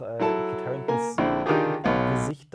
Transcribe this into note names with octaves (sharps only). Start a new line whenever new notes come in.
F#3 E4 A4 A5
A#3 A#4 G#5
A#1 D3 C4 E4
D3 D#3 D#4 F4 G4 G#4
B1 B3 C#5 F5